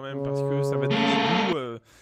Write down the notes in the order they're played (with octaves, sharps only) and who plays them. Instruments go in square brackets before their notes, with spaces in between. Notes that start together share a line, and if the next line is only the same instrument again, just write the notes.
[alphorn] C#3
[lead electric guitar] A3 A#3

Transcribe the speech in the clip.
même, parce que ça va donner goût, euh,